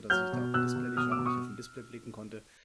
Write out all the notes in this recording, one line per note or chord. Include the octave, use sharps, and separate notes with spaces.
F#3 F6 G6
B2
B2 E6 F#6
B2
B2 D#6 F6
D6 E6
B2
C#6 D#6